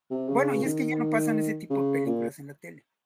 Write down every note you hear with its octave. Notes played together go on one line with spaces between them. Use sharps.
C3
C#3
D#3
C#3
A#2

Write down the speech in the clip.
Bueno, y Pues- es que ya no pasan ese tipo de películas en la tele.